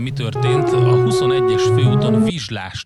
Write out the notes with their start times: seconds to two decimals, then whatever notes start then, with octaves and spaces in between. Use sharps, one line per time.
0.10 C#3
0.35 B2 G#4
0.46 F#4
0.57 F4
0.68 B2 F#4
1.10 F#4
1.65 A2
1.75 B2
1.86 C#3 G#3
2.05 A3